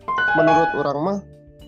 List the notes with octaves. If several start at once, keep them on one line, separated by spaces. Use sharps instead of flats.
C6
F#6
G#5
E5
G#5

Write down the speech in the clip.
menurut orang mah